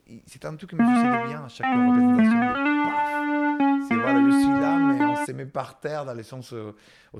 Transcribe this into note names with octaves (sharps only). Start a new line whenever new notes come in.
A#3
B3
A#3
B3
A#3
C4
B3
A3
A#3
B3
C#4
D4
C#4
A#3
C#4
D4